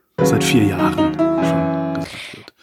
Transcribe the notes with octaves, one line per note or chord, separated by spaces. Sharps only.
D#2 C#3 F#3 B4
D#4
D#4
E4
F#2 E3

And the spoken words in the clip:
seit vier Jahren schon gesagt wird.